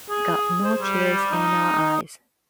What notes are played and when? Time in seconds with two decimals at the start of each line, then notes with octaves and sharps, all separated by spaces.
0.10 G#4
0.64 C5
0.80 G3
1.31 D#4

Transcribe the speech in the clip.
got no tears in our eyes.